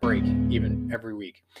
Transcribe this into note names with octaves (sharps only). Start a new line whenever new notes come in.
D2 A2 G#3 B3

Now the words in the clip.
break even every week.